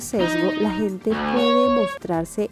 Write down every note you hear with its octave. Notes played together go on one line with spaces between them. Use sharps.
D#4
D2
C#5